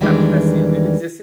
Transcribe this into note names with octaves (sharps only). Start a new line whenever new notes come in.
E2 D#3 E3 G3 G#3 D4